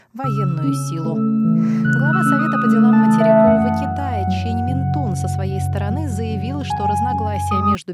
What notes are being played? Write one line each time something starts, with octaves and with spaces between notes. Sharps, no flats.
C#3 E6
C#4
A3
E3
C#3 F#6
F#6
E6
C#4
D#6
A3
A5
E3
E5
F#2 F#5
F#2
F#3
C#3
F#2
F#2
F#3
C#3
F#2 G#5
F#2
G#3 D#6